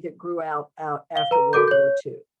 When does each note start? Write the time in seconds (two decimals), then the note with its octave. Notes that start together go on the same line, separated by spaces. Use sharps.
1.15 F5 G7
1.31 B4 A#5
1.53 F#4 A4 A#4 D6 G6
1.68 C#5 G6